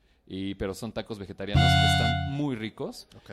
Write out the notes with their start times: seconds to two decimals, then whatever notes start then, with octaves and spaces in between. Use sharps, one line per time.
1.55 F2 C#3 D4 F5 F#5